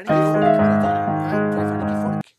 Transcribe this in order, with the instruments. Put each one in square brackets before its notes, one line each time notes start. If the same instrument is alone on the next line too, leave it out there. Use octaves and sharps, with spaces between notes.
[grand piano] D#3 [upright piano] D#5
[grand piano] G#3
[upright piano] F5
E5
[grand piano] G#2
[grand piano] G#2 [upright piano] F5
[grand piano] D#3
G#3
G#2
G#2
D#3